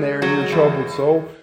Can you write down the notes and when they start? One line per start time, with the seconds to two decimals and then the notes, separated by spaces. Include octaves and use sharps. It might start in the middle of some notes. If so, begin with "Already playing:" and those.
Already playing: G#3
0.22 F#3
0.52 E2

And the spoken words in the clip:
there in your troubled soul,